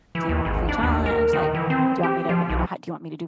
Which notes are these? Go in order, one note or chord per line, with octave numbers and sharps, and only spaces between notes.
E3
D#2
G#1
D4
D#2
A#4
D#3
E3
C4
G4
F3
B1